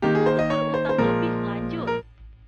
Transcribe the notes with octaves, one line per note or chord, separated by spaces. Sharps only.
D#3 A#3 G4
G#4
C5
D#5
C#5
C5
C5
A#2 F3 G#3 A#4
A#4